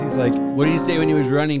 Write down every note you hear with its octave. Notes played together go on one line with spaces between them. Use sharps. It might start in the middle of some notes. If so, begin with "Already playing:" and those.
Already playing: A#2 F3 G#3
C4
C#4
C3 G3 C4 F4
G4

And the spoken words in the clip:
He's like, What did you say when he was running?